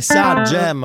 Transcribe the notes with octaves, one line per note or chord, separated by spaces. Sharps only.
D4
C4
A3
G3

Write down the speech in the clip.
sa Gem?